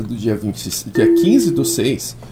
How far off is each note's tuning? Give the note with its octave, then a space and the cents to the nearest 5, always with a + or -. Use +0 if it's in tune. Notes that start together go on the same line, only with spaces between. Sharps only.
E4 +45